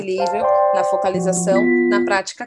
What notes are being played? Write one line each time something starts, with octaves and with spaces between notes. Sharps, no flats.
C5 F5 A5
C5 D5 G5 C6
F3 F#4
B3 F4 B6